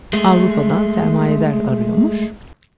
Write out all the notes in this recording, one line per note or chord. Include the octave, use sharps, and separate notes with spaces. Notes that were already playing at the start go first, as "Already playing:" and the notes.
G#3 A3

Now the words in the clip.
Avrupa'dan sermayedar arıyormuş